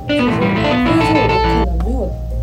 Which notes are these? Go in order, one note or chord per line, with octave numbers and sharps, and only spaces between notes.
D4
B3
A2 E3 A3
G3
A3
D4
B3
A2 E3 E4
A4
A4
A4
E3